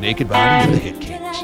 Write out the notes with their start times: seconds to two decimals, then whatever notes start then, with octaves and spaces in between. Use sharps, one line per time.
0.34 B3 F#5 A5 B5
0.63 D3 E3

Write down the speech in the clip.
naked body of the hit kings.